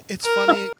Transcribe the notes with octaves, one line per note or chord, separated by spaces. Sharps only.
A#4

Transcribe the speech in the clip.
It's funny.